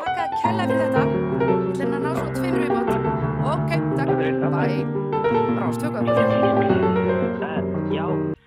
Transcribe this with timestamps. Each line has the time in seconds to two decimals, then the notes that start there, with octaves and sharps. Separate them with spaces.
0.06 F#5
0.19 G5
0.32 A5
0.44 A2 A#5
0.62 C4
0.70 C5
0.79 C4
0.96 D2 A#4
1.14 F#3
1.32 C3
1.40 A#4
1.48 F#3 A4
1.66 F#3
1.83 A#3
2.01 C3
2.17 C2
2.35 C4
2.52 A#3 F#4
2.70 A#3 G4
2.87 C2 A4
3.04 D2 A4
3.22 D2
3.39 D2
3.57 D2
3.74 D#3
3.91 C3
4.09 C4 G4
4.26 C4
4.43 D3
4.62 A#3
4.78 A#3
4.95 G3
5.12 G3 A4
5.24 A#4
5.31 A#2 A4
5.48 A#2
5.66 A#2
5.83 A#2
6.00 A#2
6.07 D5
6.17 A2 C5
6.30 C4 D5
6.43 G4
6.51 A2
6.57 G4
6.69 F#2 F#4
6.83 F#3 A4
6.96 A#4
7.05 F#3 C5
7.22 A#3
7.40 G3
7.56 F#2
7.74 D#3
7.90 G3
8.08 D#3